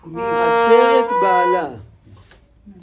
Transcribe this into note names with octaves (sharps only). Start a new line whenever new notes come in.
A#3
B4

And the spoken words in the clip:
עטרת בעלה.